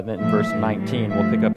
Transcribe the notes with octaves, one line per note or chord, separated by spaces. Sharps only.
A#2 F3 A3 E5
G2 E3 A3
A2 E3 G3
G2 F3 A3 E5